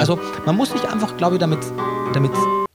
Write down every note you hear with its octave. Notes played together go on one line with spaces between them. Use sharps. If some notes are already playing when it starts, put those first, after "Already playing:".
Already playing: G3
B3 D#4
D#3
B3 D4 G#4
B2
G3 D4
B2
G#3 D4 G4
B2
G3 C4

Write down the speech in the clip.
Also man muss sich einfach, glaube ich, damit, damit